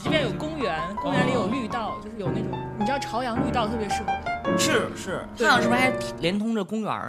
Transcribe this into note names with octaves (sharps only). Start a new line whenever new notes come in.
D2 D3 F3
C#6
C6
B5
G#2 F3 G#3 C#4 B5
C#6
C6
C#6
C6
E2 C3 D#3 F#3
A5
G#5
E1 D#2 D3 F#3 A3
G5
G5
F5
G#2 F3 A3 C#4 E4 C#5
C2 A#2 F#3 A#3 D#5
D5
C#5
D5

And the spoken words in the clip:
即便有公园，公园里有绿道，就是有那种你知道朝阳绿道特别适合跑步。是是，朝阳是不是还连通着公园啊？